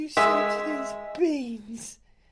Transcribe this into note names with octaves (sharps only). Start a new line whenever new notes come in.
G#3 E5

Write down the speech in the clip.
you say to these beans?